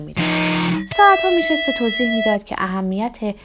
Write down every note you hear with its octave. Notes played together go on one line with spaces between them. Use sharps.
F3 D#4
E5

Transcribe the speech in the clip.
می‌داد. ساعتها میشست و توضیح می‌داد که اهمیت